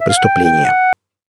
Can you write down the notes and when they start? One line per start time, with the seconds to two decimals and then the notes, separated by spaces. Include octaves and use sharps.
0.01 E5
0.09 F5
0.17 F#5
0.24 G5
0.44 G5
0.65 F#5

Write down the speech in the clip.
преступление.